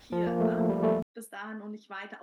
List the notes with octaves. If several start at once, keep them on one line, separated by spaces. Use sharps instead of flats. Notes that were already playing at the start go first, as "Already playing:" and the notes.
F3
A#3
A3
G3
A3